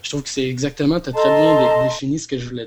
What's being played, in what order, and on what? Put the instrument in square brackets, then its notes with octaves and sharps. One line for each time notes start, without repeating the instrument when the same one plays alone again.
[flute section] A4 A#5 [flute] D#5 [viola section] A5 C6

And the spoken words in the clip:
Je trouve que c'est exactement, tu as très bien dé- défini ce que je voulais